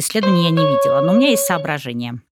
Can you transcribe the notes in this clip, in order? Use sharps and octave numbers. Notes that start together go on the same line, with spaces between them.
C5
C#5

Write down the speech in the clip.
исследований я не видела, но у меня есть соображение.